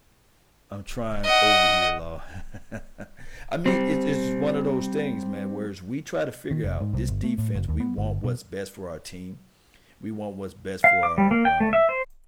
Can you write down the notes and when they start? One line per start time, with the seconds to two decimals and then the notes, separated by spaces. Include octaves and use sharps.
1.24 D#5 F#5
3.66 G3 C4
6.51 D#3
6.64 F1
6.81 G#2
6.93 C2
7.09 G1
7.23 A3
7.38 A2
7.55 F#1
7.68 D#2
7.80 B3
7.98 G1
8.24 B2
10.84 F5
11.03 D6
11.18 G3
11.31 A#3
11.45 G5
11.60 A3
11.73 E5
11.89 C5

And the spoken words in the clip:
I'm trying over here, Law. I mean, it's, it's just one of those things, man. Whereas we try to figure out this defense, we want what's best for our team, we want what's best for our um,